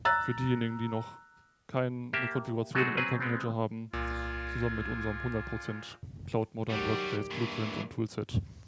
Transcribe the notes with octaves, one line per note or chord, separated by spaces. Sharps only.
A#5 E6 F#6 A6
A#3 G4 E5 A5
F#3 G#3 A3 D#4 F#4 G#4
F#3 C4 G#4 B4
G#3 B3 C4
C2 A#2 F4 G#6
D#3 F#3 G3 F#4 G4
G2 E3 A#3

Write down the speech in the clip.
für diejenigen, die noch keine Konfiguration im Endpoint Manager haben, zusammen mit unserem 100% Cloud Modern Workplace Blueprint und Toolset